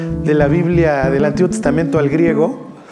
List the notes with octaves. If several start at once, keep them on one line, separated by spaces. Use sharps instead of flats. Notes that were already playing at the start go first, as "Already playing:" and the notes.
Already playing: E3
D2 D3
E1 D3
D2 D3
D2 E3
G#3
C#3 A3
A3
D2 B3
C#4
C#3 D4
C#4
A3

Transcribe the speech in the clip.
de la Biblia del Antiguo Testamento al griego,